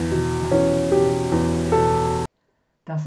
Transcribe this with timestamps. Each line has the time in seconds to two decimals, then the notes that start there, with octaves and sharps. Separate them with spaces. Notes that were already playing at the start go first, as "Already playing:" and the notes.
Already playing: E2
0.11 B2
0.51 E2 C#4
0.92 B2 G4
1.32 E2
1.72 B2 A4